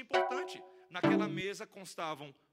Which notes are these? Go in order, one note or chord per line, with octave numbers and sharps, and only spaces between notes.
F#4 C#5 E5 F#5 G5 B5
D3 G3 D4 E4